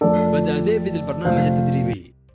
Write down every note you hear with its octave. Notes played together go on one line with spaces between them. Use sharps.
F2 F3 A3 A4 D5
F2 C3 A3 C5 F5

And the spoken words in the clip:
بدأ ديفيد البرنامج التدريبي